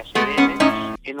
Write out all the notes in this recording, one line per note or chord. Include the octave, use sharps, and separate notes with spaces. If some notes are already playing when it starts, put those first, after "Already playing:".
G#3 A3 B3
B3 C#4
A2 C#4 D#4